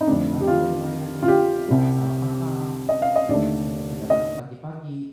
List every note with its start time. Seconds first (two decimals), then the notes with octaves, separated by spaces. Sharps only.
0.01 D#4
0.07 F2 D3 A3 D4
0.41 G4
0.47 F4
1.23 F4
1.28 G4
1.68 C2 C3 G3
2.89 D#5
3.02 F5
3.16 D#5
3.29 D#2 D3 A3 D5
4.10 D#5